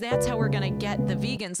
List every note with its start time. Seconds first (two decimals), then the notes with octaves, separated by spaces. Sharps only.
0.11 C#2 B4 D5
0.40 C#3 G#3 B3
0.69 C#2
0.98 C#3 G#3 B3